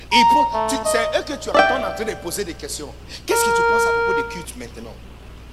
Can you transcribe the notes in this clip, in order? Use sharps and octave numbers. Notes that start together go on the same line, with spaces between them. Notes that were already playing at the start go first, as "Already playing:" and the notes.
A#5
A3
D#5
D5 E5 G5
A#4